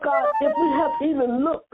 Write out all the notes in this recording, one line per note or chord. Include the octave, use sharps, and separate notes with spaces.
E5
D5
A5
D#5
A#5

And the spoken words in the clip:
God, if we have even looked